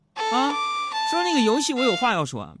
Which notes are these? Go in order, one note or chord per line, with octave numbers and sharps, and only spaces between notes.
A4
D6
A5
F5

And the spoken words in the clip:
啊？说那个游戏，我有话要说。